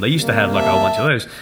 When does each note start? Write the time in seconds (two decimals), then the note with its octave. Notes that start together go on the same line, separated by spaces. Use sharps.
0.16 C3 G3 A#3
0.55 E5 A5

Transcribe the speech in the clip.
They used to have like a whole bunch of those,